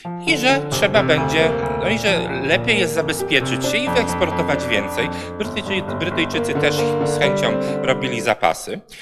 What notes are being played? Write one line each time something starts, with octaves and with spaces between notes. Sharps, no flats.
F3
D3
D3
F1
C3
D2
A#3
D2
A#2
F3
A#1
A#2
A#3
F2
G4
C3
D4
F2
F2
F2
D4
D4
F2
F2
G1
G2
G1
G1
A#3
D3
A#3
D3
G3
C4
D3
G3